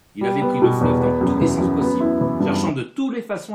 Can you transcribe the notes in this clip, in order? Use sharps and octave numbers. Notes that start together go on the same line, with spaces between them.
G3
B3
B2
E2
B3
F#2
E3
F#2
B3
E4
E3
G2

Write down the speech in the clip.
Il avait pris le fleuve dans tous les sens possibles, cherchant de toutes les façons